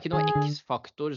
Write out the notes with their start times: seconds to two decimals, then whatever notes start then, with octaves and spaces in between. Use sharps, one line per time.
0.13 D#3 G#4
0.35 D3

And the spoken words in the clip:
ikke noe X-faktor